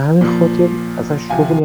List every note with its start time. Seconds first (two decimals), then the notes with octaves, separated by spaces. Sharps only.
0.21 A#2 F3
1.30 C3 F3 F5 G#5